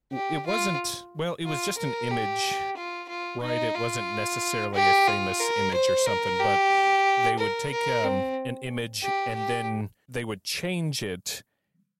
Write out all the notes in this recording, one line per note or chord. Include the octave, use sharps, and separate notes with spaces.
G4
F4
F4
A#4
G4
F4
F4
D#4
F4
G4
F4
A#4
C5
A#4
G4
A#4
A#4
C4
G4
G4